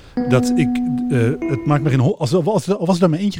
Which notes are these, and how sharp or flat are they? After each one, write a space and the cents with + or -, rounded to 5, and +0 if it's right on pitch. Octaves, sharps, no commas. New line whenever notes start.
B3 -5
E4 +10